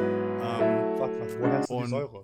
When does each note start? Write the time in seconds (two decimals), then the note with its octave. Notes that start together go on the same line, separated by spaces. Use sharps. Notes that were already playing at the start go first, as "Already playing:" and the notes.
Already playing: G#2 F#3 B3 E4 B4
0.59 F#3 A3 E4 A4 E5
1.42 C#3 G#3 D4 F#4